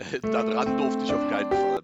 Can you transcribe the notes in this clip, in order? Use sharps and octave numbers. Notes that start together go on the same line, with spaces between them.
A3
C4
D4
G4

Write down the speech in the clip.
da dran durfte ich auf keinen Fall.